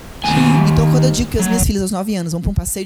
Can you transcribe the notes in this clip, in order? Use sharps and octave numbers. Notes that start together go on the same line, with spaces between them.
D#2 G#5
F#3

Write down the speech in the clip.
Sim. Então, quando eu digo que as minhas filhas aos 9 anos vão para um passeio